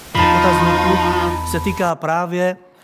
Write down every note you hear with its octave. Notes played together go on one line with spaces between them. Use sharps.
E2 F3 D#4 A5 B5